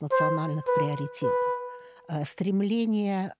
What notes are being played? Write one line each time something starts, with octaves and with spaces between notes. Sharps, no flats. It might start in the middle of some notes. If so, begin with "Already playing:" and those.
C5
B4
B4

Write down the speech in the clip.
национальных приоритетов, э, стремление